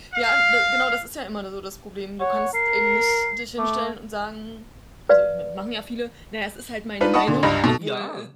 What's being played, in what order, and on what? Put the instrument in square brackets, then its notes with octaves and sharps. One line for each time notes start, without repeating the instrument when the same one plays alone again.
[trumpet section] F5
[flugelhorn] C#5 [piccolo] F#5
[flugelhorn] A#4 [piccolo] C7
[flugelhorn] A3 [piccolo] D6
[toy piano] B4 D5 F5
[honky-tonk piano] D4 D#4 F4 B4
D#5 F#5 A5 B5 C#6 D#6
A#2 D3
C#2 G2 G3 D#5 A#5 B5
B2 A4